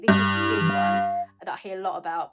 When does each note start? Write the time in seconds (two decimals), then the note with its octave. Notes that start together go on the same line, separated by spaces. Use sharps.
0.08 G2
0.34 E4
0.60 E3
0.72 F5